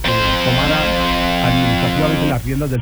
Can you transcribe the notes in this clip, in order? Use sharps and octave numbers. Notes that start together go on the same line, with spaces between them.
F2 C5